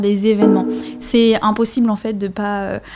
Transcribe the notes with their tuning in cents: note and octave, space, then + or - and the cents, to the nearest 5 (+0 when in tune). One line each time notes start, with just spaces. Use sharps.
B3 +0 D#4 -25 A4 -5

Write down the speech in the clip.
des événements. C'est impossible, en fait, de pas euh,